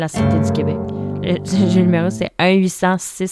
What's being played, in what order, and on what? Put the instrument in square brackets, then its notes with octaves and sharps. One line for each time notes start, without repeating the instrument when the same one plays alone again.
[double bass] D2 C#3 [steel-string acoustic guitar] G2 A3 F5
[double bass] F#2
G1
A2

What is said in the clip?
la Sûreté du Québec. Le, le numéro, c'est